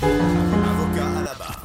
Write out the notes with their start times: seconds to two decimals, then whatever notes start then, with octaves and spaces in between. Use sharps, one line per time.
0.02 D3 G#4 B4
0.20 F2
0.36 F2
0.53 G#3